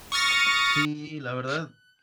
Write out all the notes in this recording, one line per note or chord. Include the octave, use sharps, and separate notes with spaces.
C#6 D#6 F6 A6 A#6